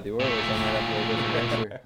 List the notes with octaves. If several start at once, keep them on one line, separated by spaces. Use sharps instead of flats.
A#2 A3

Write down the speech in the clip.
the Orioles, I might have a little different answer.